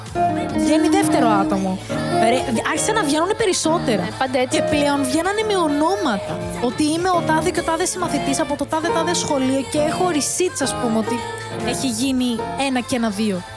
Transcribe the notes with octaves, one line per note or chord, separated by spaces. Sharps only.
G#2 F3 F4
D#4
C#4
D#4
F2 C#3 F3
D#2 D#3 C#4
F4
G#4
A#4
F2 D#3 C#5
D#2 D#3
G#2 F3 D#5
D#5
G#2 F3
F2 F3
D#2 D#3 C#5
C#5
D#2 C#3 F3
G#4
F2 F3 A#4
D#2 C#3 F3
G#2 D#3 G#4
A#4
D#2 C#3 F3
C#3 F3 A#4